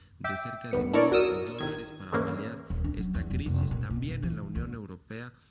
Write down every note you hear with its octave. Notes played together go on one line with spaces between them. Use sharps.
E5 G5 D6
A1 D#2 B3 C#7
D4 E4 A#4 C#5 D5
B1 F#4 A#4 D#6 E6
G1 D#3 G#6
E2 G#2 E3 A#3 C#4
D#1
D4
F#3
E2
E1
F1
A#2
B2
F#1
E3
D2